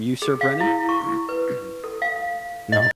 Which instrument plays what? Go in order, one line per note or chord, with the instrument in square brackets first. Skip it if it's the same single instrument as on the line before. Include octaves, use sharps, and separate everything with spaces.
[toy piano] G#4
F5
E4
C#6
B4
A4
F5
D#5